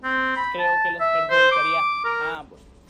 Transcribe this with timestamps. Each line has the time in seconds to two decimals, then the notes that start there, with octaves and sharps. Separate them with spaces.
0.04 C4
0.37 B5
0.59 A5
1.00 E5
1.31 C5
1.52 D6
2.05 A#4